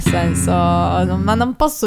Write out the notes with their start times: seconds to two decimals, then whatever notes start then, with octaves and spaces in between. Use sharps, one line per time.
0.06 F2 A2 C#3